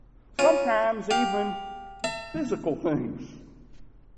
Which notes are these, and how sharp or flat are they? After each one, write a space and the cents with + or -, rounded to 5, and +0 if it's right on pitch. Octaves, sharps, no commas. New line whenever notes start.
C#4 +0 F4 +0
G4 +0 F5 +20
E5 +30 A5 +40